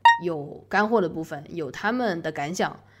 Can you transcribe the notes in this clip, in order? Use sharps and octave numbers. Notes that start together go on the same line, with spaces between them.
A#5 A#6